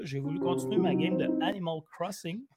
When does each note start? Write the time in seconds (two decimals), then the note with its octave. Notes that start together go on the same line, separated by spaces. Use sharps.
0.24 C#4
0.41 C3
0.59 C3
0.76 F#3
0.94 D#4
1.11 C4
1.28 D#4